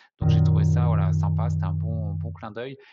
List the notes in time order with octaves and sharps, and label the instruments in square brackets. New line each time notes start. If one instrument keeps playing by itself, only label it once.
[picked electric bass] F#2 A#2 D#3